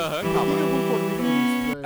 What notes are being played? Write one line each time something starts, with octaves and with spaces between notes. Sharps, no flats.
E3 G3
B3 C#4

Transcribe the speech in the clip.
Por que, calma. que eu concordei com isso, velho?